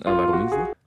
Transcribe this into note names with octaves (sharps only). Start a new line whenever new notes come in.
F4
F#4
G#4